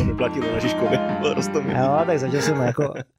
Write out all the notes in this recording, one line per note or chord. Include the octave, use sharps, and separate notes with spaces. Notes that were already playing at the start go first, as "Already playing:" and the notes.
Already playing: G#2
F2
D#4
F3
D#4
G#3
F4
G2
G3
G2
F4
G3 G4
G3
A#4
G#4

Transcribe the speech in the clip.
to neplatilo na Žižkově. Rostomilý. Jo, tak začal jsem jako